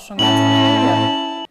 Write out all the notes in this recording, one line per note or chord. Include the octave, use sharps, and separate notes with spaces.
A2 C#4 E4 A5 F#7